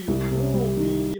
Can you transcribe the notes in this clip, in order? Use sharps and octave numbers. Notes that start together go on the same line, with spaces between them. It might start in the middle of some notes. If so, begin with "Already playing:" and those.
C2
C3
G3
D#3